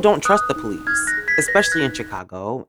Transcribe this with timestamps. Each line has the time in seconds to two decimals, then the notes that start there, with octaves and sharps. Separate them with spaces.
0.25 B4 D#6 F#6
0.56 D#4
0.87 D#4 F6 G#6
1.07 F#6 A#6
1.17 G#4
1.28 G#6 B6
1.48 B4 A#6
1.60 G#6
1.72 F#6 A#6
1.79 D#4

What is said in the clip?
don't trust the police, especially in Chicago